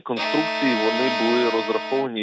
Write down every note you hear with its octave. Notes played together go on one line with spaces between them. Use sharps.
A3 D#4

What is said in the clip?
конструкції вони були розраховані,